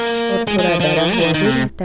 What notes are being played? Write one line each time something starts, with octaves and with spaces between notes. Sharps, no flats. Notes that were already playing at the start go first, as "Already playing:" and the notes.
Already playing: A#3
G#3
G#3
F3
F3
D#3
A#3
D#3
D#3
C3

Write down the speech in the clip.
और थोड़ा डरा हुआ भी रहता